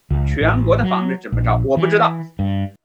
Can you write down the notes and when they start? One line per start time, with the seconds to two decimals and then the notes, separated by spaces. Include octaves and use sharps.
0.11 C#2
0.41 A1
0.83 F#3
1.32 A#1
1.77 E3
2.39 G2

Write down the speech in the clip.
全国的房子怎么着，我不知道。